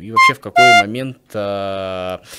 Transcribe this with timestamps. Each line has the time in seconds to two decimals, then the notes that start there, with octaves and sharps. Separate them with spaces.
0.16 C6
0.56 F5